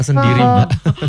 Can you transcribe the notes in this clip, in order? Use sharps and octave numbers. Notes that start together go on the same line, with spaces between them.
C#4
B3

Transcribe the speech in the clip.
sendiri mbak